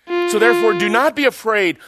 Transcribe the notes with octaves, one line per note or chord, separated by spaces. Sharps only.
F4
F4